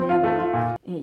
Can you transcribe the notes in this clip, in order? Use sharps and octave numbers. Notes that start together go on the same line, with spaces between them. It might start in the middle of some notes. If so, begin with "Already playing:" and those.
Already playing: C4
F4
A3
F4
A#2